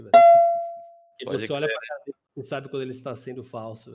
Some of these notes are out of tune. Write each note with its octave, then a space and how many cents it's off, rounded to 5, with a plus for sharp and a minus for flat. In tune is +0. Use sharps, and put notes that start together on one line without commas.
F5 -45